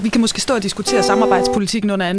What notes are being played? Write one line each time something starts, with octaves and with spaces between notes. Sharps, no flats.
B3 G4